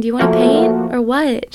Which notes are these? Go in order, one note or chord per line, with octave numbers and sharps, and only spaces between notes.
F3 A3 A#3 F#4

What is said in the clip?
Do you want to paint or what?